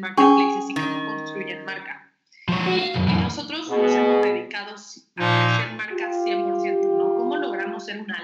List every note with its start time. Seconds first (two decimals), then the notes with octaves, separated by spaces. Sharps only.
0.17 C#4 G#4 G5 C#6
0.76 D#3
2.49 F3 C#5
2.66 F#4
2.79 F5
2.94 B1 F#2
3.07 F#2 E3
3.69 B2 B3 C4 G#4
5.19 A#2 F3 D#4
5.91 F4 G4